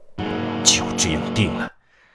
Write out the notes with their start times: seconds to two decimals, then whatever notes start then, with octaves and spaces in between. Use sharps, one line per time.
0.19 G#2 F#3 A#3